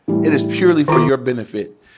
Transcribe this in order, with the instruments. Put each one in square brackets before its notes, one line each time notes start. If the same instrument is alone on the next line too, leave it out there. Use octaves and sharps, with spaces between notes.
[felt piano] A2 E3 G3
[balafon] D#3 F4 [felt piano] E4 A4 A#5